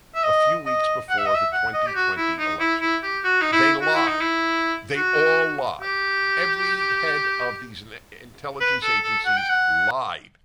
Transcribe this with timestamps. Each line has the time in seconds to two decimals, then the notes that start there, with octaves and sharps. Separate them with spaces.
0.15 E5
0.24 D#5
0.66 D#5
1.09 F#5
1.18 E5
1.26 D#5
1.35 E5
1.53 F#5
1.74 D#5
1.87 G4
1.95 F#4
2.17 E4
2.39 D#4
2.60 E4
2.81 E4
3.03 G4
3.24 F#4
3.42 D#4
3.53 E4
3.81 F#4
3.95 E4
4.07 D#4
4.21 E4
4.96 F#4
5.82 G4
8.61 B4
8.82 A4
9.03 A4
9.25 F#5
9.37 G5
9.50 F#5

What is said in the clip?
a few weeks before the 2020 election. They lied. They all lied. Every head of these intelligence agencies lied.